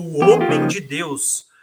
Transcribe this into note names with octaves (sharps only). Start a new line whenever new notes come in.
E2 G4
G#4
F4 G4
C#3 F3 A#3 D#4